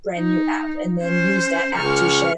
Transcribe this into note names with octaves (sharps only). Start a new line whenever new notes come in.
D#4
C#4 C5
C#2 C#6 F6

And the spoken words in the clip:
brand new app and then use that app to share